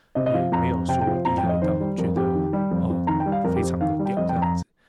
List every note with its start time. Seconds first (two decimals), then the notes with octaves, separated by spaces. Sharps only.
0.15 C3 D#5
0.26 D#5
0.34 F3 F5
0.52 F2 A#5
0.71 F2
0.88 C3 G5
1.01 G5
1.07 F3
1.13 C5
1.25 F2 A#5
1.38 G5
1.44 F2
1.49 D#5
1.62 D#3 C5
1.80 G3
1.98 F2 A#4
2.16 F2 G4
2.35 D#3
2.53 G3
2.71 F2
2.90 F2
3.07 D#3 A#5
3.20 G5
3.26 G3
3.32 F5
3.44 F2 A#4
3.56 G4
3.63 F2
3.81 D#3 F5
3.99 G3
4.05 G5
4.17 F2 D#5
4.29 G5
4.36 F2
4.42 A#5